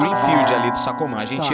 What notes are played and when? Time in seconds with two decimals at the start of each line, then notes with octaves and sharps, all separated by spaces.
0.01 G3
0.11 B2
0.22 C#3
0.33 C3
0.43 B2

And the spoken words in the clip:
Greenfield ali do Sacomã. A gente Tá.